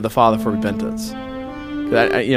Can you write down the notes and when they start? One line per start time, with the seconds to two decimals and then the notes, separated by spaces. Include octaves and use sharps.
0.25 A3
1.06 C4
1.47 D4
1.88 G4